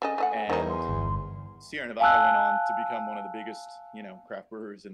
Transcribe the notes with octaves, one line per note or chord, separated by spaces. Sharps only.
C#3 A4 D#5 G#5
A3 D#5 F#5
E2 D#3 D#4 C5
C6
G1
F5 G#5 A5 E6 F#6